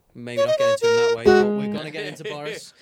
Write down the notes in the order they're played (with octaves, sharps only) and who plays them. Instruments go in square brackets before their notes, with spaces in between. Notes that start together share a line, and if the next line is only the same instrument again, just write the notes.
[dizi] C#5
D#5
C#5
A#4
[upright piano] G#3 [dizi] F#4